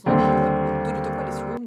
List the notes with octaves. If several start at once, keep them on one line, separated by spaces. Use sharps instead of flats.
D#2 D3 G3 C4